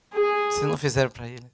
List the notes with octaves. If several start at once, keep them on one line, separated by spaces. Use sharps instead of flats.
G#4